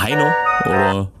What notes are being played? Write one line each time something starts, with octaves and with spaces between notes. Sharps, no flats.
B4 C#5 D5 F#5 A#5
F#5 D#6
A#4 C5 E5 G5 A5 A#5